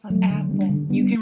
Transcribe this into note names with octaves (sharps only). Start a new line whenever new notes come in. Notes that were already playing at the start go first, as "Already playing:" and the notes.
F#3 A3
D3
G3 B3 D4
D3
G3 B3 D4